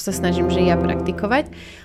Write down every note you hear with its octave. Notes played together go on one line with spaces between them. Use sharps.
E2 C3 F3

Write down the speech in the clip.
sa snažím, že ja praktikovať,